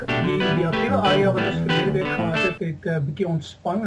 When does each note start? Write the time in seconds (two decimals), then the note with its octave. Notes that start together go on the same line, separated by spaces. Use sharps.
0.08 B2 A3 D4 G4
0.24 D3
0.40 G3 B3 E4 B4
0.57 E3
0.73 A3 G4 B4
0.89 G2
1.05 D3 A3 G4 B4
1.21 B1
1.37 A2 G3 B3
1.53 E2
1.69 D3 B3 G4 B4
1.85 D2
2.01 D3 B3
2.18 A2
2.34 A3 D4 A4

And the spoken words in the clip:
die die aktiewe area wat ons verlede week gehad het, het 'n uh, bietjie ontspan,